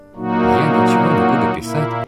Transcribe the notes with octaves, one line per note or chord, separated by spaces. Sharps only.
A#2 F#3 A#3 D#4 F#4
A#2 A#3 E4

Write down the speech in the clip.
«Я ничего не буду писать